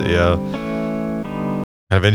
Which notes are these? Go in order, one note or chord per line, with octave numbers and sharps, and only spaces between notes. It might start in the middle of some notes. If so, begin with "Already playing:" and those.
Already playing: D3 G3 C4
E3 A3 C#4
D3 G3 B3 D#4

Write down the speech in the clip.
eher, wenn